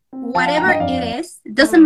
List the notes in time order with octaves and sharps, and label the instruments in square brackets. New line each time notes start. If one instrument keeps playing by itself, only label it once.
[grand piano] C4
F3 F5 A5
F5 A5
G2 G5 A#5
D#5 G5
F2 D5 F5